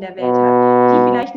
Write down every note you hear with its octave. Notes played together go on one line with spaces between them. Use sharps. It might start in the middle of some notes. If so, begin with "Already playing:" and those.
B2